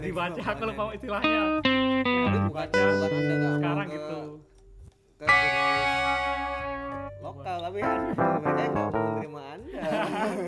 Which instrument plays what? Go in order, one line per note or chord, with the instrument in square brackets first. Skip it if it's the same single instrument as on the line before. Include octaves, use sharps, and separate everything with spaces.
[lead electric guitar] D#4
C4
B3
G2
[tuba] G2 [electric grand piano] B4
[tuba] D3
[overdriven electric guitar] C#4 [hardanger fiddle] F#5 [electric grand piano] D6 B6
[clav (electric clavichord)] C4 E4 F4 A4
E3 F3 G3 C4
D3 F3 C4 F#4 G4
G#2 C#5
A2 A#4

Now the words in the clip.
dibaca lupa konten. istilahnya yang harus Itu bukan, dibaca bukan anda nggak mau sekarang ke, gitu ke jurnalis lokal tapi eh, mereka yang nggak mau menerima anda